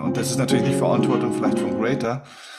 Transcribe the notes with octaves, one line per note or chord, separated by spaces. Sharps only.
C#3 F3 C4
C#3 F#3 C#4 F4 G#4
F3 G#3 D#4 F#4
A#2 G#3 C4 F#4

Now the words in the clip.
Und das ist natürlich nicht Verantwortung vielleicht von Greater,